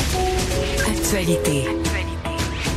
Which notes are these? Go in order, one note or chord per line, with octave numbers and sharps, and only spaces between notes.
F4 F#4 F#5
G#4 C#5
E4
G#4 C5
E4